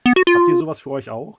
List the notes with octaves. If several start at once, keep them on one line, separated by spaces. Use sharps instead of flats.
B3
F#4
F4